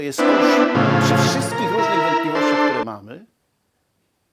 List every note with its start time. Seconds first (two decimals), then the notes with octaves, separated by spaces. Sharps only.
0.18 B3 C4 D4 E4
0.75 A2 C#3 F3
1.51 A#4
1.78 E4 A#4
2.35 D4 A4 C5